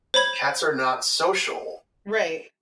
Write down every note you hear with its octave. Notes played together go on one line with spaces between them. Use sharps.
C5 C#5 B5 G#6